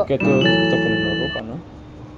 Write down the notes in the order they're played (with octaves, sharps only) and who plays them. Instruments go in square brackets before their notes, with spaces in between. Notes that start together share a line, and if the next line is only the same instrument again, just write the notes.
[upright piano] A#2 D#3 G3 [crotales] E7
[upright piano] E3 F#3 A3 [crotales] A6 F#7